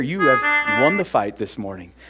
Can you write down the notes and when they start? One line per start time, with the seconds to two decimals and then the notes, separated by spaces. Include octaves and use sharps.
0.20 G#4
0.43 D4
0.66 D4